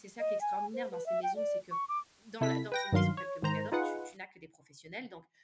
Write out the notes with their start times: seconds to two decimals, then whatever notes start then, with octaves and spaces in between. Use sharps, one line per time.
0.20 D#5
0.41 G#5
0.74 C5
0.91 B4
1.06 E5
1.23 G5
1.36 D5
1.71 C#6
1.89 D6
2.41 C3 E4 A4 B6
2.72 B4 G5 A#6
2.92 G2 D#3 F#3 F5 C6
3.17 C#5
3.42 G#2 D#3 C5 A#5
3.72 D#4 F4 G#4 B4 F#5